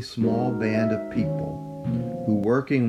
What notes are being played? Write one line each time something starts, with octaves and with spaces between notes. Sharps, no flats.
G#3 D#4 F#4 A#4
E5
D#3 C#4
B2 F3 A#3 B3